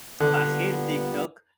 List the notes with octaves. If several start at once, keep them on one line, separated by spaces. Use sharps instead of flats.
A#2 D3 G3 B3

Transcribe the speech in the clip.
bajé el TikTok,